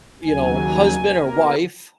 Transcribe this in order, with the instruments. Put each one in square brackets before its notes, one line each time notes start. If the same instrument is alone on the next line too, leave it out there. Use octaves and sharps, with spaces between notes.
[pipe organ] D#2 C#3 F#3 G#5
B2 A#3 A#4